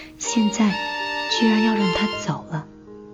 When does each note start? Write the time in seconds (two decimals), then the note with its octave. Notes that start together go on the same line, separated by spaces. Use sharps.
0.23 C#4 A#4
0.68 D4 A5 A#5
1.30 A4
1.78 C6 F6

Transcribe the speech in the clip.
现在居然要让他走了。